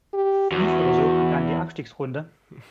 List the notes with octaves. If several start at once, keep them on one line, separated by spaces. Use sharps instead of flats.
G4
E2 F#4